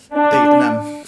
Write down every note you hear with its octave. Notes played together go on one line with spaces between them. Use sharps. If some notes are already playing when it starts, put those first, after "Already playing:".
D4